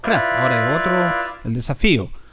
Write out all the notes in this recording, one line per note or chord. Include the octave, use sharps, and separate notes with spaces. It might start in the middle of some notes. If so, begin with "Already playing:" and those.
E4 F4 B4 D5 E5 F5